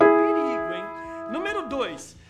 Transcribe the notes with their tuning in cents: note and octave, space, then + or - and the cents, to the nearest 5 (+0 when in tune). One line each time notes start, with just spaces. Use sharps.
E4 +0 G#4 -5